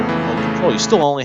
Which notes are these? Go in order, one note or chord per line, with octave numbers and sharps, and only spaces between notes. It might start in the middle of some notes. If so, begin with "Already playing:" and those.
Already playing: F2 C#3 A3 B3
E3
F2
C#3 A3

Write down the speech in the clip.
remote control. You still only